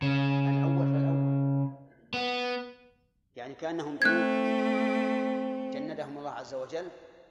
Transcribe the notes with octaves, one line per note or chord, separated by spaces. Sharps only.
C#3
B3
A3 C4 F#6 G#6